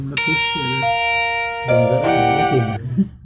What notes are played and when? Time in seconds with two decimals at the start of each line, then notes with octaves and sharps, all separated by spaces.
0.18 A#4
0.82 F5
1.68 C5 D5 D#5 F5 D7
2.03 E4 G4 F#5